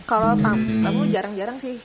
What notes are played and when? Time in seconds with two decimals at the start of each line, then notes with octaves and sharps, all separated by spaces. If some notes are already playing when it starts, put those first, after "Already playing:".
0.17 F#3
0.23 D#3 G#3
0.38 C#3 A3
0.53 B2
0.63 A3
0.68 A2
0.83 E3 G#3